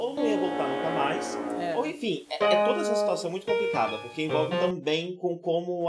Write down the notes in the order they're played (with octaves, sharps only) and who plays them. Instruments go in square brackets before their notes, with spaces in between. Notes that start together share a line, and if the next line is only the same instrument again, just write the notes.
[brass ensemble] A#1 G#2 [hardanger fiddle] C#4 [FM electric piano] D4
[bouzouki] G#3 D#5 F5 F#5
[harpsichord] A#4
D4
G#5
C3
F3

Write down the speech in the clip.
ou não ia voltar nunca mais, é. Ou enfim, é, é, toda essa situação muito complicada, porque envolve também com como o